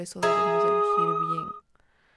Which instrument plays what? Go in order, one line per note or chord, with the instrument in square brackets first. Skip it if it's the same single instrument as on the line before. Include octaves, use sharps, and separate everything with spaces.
[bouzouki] G#4 E5 A#5 [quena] D#6